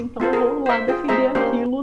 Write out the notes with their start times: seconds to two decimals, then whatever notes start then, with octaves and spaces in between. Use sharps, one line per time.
0.20 B3 F4 A4 C5
0.33 G#4 A#4
0.66 C5 E5
0.88 F4 G#4 G5
1.08 G#3 G#4 C5 E5 A#5
1.35 A#3 C#4 D4 G4 C5